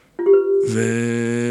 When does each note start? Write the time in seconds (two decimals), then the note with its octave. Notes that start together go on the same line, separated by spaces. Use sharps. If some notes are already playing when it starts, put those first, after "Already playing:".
0.19 F4
0.26 G4
0.33 B4